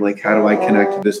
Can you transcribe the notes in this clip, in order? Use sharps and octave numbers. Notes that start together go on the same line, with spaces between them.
E3
B3
F#3
G3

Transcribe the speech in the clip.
like how do I connect to this